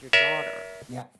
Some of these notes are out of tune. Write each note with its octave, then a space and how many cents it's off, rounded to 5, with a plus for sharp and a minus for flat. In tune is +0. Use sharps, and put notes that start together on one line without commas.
A#4 +25 C#5 +40 E5 +0